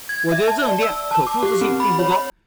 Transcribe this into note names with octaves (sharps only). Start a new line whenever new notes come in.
G#6
E5
A5
D5
E6
A5
D6
G4
C4
B5
C#5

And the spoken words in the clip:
我觉得这种店可复制性并不高。